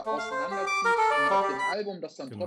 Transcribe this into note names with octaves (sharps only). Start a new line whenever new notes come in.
A3
F5
C5
G4
D6
A#4
A4
D5
G3
G4
B5